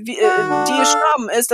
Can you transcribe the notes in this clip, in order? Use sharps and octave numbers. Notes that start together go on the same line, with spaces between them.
F#4 F#5
D4 F#5
A4 F5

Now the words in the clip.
wie, äh, mhm. die gestorben ist.